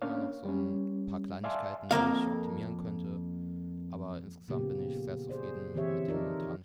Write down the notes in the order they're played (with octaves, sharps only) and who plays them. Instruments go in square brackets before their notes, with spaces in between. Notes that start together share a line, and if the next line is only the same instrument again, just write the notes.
[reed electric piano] A#3 C#4 D4 C#5 F5
G3 C#4
D5 E5 F5 G#5 A5 C6
[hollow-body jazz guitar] F2 G#2 A#3 F5
[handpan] A#2 C#3 F3 A#3 B3 G4
G#4 C5 D5
D3 E3 C4 G4 C#5 E5
F3 D#4 F4 A4 A#4 D5